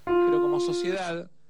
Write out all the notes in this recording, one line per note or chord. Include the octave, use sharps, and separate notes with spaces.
F4